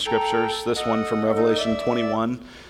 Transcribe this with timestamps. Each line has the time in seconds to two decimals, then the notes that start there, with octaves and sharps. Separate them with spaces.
0.06 A4 G5 A#5
0.76 A4 D#5 F#5
1.36 D#4
1.58 D5 E5 E6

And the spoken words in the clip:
scriptures. This one from Revelation 21.